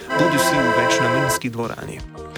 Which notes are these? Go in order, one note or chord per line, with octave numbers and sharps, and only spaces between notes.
F2 C4 E4 C5 B5